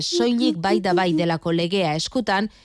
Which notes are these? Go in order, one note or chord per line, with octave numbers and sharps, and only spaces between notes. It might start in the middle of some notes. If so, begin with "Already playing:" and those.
F4
D#4
F4
F4
D#4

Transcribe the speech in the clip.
Soilik bai da bai delako legea eskutan,